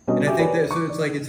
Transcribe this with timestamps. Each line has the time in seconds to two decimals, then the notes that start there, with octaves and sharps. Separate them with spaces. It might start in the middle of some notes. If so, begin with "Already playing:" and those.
0.08 B2 G3 C#4 D4 F#4 D#5
0.27 F#4 G4 E5 G#5 D6
0.39 G4 A#4 B4 C#5 D5 G#5
0.71 C#6 D6
0.89 D5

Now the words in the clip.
and I think that so it's like it's